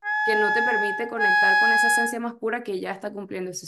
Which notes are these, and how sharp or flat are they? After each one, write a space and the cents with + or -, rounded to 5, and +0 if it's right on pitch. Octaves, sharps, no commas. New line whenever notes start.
G#5 +35
G#5 +10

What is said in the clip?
que no te permite conectar con esa esencia más pura que ya está cumpliendo ese